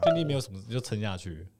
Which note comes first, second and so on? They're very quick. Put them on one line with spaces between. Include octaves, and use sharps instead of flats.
D5 E5 F6